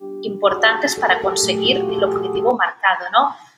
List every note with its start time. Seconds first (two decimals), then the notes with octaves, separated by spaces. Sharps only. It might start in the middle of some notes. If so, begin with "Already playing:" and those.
Already playing: G3 B3 D4 F4 G4
0.51 F#4 G#4
0.98 A4
1.11 A#4
1.24 G4 A4
1.43 A#2 F#3 A3 G#4
1.55 G4
1.65 F#4
1.75 F4 G4
1.89 A4
1.98 G#4
2.07 G4
2.16 F#4 G#4
2.35 G4 A4